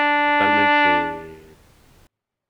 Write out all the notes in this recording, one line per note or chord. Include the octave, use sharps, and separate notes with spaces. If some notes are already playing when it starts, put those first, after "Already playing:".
Already playing: D4